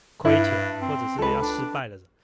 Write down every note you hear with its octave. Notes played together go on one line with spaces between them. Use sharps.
G2 E4 B4 E5
C4
C#2 A4 B4
D4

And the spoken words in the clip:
亏钱，或者是要失败了，